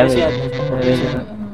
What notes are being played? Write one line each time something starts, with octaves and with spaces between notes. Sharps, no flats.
C5
A3 B4
B2
C3
C3
D3 C5
F3
E3
D3